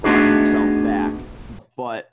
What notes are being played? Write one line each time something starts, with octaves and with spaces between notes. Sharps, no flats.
A3 B3 D4 D#4 F#4 G#4